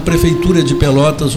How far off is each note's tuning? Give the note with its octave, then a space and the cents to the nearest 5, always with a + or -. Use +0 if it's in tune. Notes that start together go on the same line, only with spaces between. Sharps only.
F4 -10